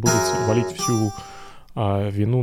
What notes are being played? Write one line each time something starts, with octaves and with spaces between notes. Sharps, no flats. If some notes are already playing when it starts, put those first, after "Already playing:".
F#2 G#4 A#4 E5 G#5
G4 D6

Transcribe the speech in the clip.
будет валить всю вину